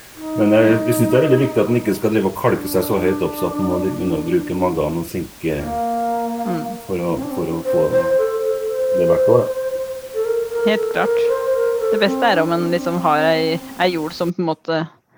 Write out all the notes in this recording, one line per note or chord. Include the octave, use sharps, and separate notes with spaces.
D#4
D4
A#3
C4
D4
C4
C5
C5
A4
A4
C5
A4
A#4
A#4
A4
C5
A#4
C5
A#4
A#4
A4
C4
D4
C4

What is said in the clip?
Men jeg, vi syns det er veldig viktig at en ikke skal drive og kalke seg så høyt opp så at en må begynne å bruke mangan og sink mm. for, å, for, å, få det hvert år. Da. Helt klart. Det beste er om en liksom har ei, ei, jord som på en måte